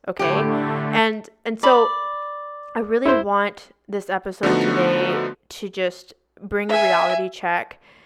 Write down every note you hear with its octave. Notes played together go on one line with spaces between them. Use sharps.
A2 D3 A3 G4
D5 B5
E4 C5
D3 F3 A3 B3 D#4 F#4
E5 G#5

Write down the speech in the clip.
Okay. And and so I really want this episode today to just bring a reality check